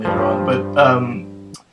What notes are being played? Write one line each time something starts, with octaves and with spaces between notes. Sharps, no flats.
G2 F3